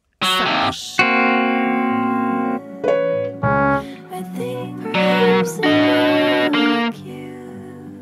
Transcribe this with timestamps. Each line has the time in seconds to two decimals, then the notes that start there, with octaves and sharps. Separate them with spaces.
0.23 F#3
0.46 D#2 C3
0.99 A#3 C4 F#4
2.84 B4 C#5
3.43 C#2 C#4
4.95 F#3 D5
5.19 A#4
5.63 D4 F#4 D#5
6.54 A#3